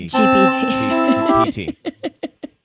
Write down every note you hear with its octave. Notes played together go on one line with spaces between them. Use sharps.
C4 A5
C4
E4
G4